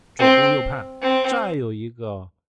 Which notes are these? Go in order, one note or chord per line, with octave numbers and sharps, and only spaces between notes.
C4
C4